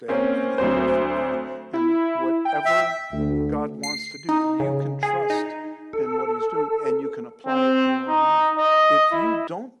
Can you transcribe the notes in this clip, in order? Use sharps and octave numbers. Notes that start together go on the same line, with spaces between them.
A#3 C4 C#4
D2 F#3 C4 C5
E4
G5
E5
D2
C7
D#4
C#3
G#4
D#4
A4
C4
D#4
D#5
E4